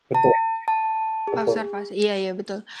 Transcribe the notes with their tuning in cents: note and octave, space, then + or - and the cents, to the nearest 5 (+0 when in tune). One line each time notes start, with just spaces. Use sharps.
A5 +40
A5 +5
G#4 -40